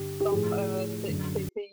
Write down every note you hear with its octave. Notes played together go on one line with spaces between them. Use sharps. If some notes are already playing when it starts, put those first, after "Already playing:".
Already playing: G2 D3 G3 G4
G4
A2 F3 G#4
F#2 D3 F#3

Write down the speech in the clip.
Donc, euh, il